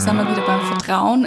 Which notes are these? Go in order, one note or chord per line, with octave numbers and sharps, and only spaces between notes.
C#2 B2
F#4
F#2 B4
F#3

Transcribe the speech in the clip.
sind wir wieder beim Vertrauen.